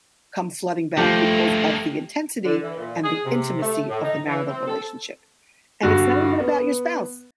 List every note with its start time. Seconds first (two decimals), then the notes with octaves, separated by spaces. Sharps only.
0.97 G2 F3 A3 A#3 G4
2.45 D3
2.62 E3
2.77 A#2
3.03 G#4
3.25 C3
3.61 A3
3.89 A2
4.03 D#4
4.27 E3
4.47 C4
4.67 A4
5.83 G2 D3 F#4
6.40 B3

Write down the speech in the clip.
come flooding back because of the intensity and the intimacy of the marital relationship. And it's right. not even about your spouse.